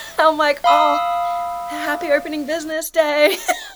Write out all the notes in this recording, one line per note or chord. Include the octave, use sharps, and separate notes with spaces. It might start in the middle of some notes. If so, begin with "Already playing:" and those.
F5 B5 D#6 E6